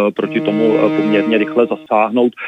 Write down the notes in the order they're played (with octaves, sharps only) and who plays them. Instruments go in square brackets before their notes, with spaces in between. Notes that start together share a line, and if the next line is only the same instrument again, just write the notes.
[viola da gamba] D#3